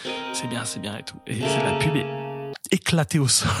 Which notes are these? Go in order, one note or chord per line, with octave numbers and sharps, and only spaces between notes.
C4 A#4 D#5
C#3 A3 A#3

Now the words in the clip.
C'est bien, c'est bien et tout." Et c'est la pub est éclatée au sol.